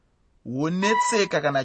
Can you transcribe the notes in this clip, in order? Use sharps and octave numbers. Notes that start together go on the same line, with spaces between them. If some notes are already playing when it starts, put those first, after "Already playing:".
B5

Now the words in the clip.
wonetseka kana